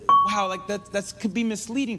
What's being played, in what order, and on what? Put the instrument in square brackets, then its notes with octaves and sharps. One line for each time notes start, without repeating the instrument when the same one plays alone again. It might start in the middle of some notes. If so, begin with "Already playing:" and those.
[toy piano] C#6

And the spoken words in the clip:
wow, like that that could be misleading.